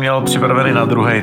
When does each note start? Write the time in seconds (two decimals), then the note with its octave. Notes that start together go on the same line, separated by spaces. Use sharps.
0.20 C#3 F#3 B3
0.65 C#3 E3 G3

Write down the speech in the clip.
měl připravený na druhý,